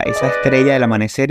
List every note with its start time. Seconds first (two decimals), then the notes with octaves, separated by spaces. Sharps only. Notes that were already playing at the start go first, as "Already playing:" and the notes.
0.05 D5
0.11 G#4
0.16 D#5
0.21 B4
0.27 D5